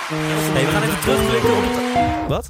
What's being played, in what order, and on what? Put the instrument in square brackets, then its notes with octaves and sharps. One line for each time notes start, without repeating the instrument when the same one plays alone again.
[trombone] D#3
[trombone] A3 [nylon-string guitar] G4
[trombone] B3 [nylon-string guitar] G#4 A#4
[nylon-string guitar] D#4 F5